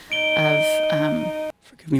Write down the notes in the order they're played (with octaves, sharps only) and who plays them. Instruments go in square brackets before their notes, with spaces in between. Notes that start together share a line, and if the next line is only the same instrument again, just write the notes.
[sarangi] D#4 [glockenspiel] D7 G7
[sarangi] D#4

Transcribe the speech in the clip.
of um, forgive me.